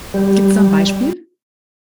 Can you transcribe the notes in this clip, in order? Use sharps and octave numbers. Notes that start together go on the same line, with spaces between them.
G3